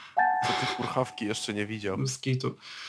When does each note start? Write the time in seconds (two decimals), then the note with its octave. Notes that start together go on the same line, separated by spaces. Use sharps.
0.17 F5 F#5 G#5 A5 G6 A6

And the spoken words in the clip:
To ty purchawki jeszcze nie widział. z kitu.